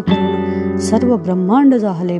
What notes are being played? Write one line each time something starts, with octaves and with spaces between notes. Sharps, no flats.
F#2 F#3 G3 A5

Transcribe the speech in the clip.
करून सर्व ब्रह्मांड जाहले